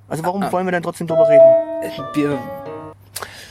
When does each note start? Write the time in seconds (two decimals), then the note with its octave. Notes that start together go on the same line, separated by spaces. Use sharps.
1.10 E5
1.39 D#4
1.99 D5
2.32 C#4
2.66 D#3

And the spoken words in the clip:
Also warum Ah, wollen wir dann trotzdem drüber reden? Äh, Wir,